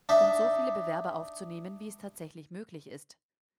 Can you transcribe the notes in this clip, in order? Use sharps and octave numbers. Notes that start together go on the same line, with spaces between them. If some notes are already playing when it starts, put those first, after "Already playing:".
D4 D#4 E5